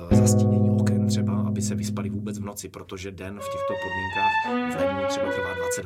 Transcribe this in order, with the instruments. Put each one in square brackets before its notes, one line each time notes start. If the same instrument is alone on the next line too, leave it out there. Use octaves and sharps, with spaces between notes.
[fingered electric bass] G#2 B2
[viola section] C#5
A#5
A5
B3
C#4
B4